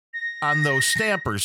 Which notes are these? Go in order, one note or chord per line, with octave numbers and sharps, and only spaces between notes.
A#6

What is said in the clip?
on those stampers.